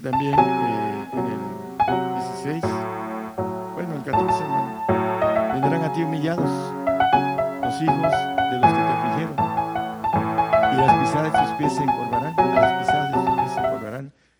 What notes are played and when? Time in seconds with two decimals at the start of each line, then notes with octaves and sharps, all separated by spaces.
0.13 A5
0.33 A5
0.38 C3 F#3 G#5
1.13 C3 F#3
1.80 G#5
1.88 C3 F#3 F#5
2.63 A2 F#3
3.38 A2 F#3
4.13 A2 A5
4.17 F#3
4.28 A5
4.88 A2 F#3
5.22 D#5
5.36 E5
5.50 F#5
5.63 C#3 F#3 G#5
6.38 C#3 F#3
6.87 E5
7.00 F#5
7.13 C#3 F#3 G#5
7.38 E5
7.63 F#5
7.87 C#3 F#3 G#5
8.03 E5
8.12 F#5
8.38 F#5
8.63 A2 E3 G#5
9.38 A2 E3 A5
9.57 G#5
9.75 F#5
10.04 A5
10.13 A2 E3 G#5
10.38 G#5
10.53 E5
10.63 F#5
10.78 A5
10.88 A2 E3 G#5
11.13 A5
11.34 F#5
11.38 G#5
11.63 C3 F#3 A5
11.77 A5
11.88 G#5
12.13 A5
12.38 C3 F#3 G#5
12.56 E5
12.63 F#5
12.88 F#5
13.13 C3 F#3 A5
13.27 A5
13.38 G#5
13.57 F#5
13.64 E5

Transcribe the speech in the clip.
también eh, en el 16, bueno, el 14, hermano, vendrán a ti humillados los hijos de los que te afligieron. Y las pisadas de tus pies se encorvarán, a las pisadas de tus pies se encorvarán